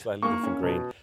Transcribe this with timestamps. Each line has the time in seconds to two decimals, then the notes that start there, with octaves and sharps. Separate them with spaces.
0.22 A#3 C#6
0.43 C#4
0.63 B2